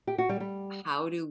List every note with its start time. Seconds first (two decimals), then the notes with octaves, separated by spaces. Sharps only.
0.07 G4
0.18 F#4
0.29 G3
0.40 G3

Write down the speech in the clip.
How do